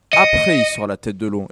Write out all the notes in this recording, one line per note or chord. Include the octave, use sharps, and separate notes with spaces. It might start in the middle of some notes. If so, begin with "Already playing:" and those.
D#5 C#7 D#7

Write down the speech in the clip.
Après, il sort la tête de l'eau.